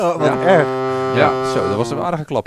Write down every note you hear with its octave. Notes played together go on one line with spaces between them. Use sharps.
C3
A#2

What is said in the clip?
Oh, wat Ja. erg. Ja, zo, dat was een aardige klap.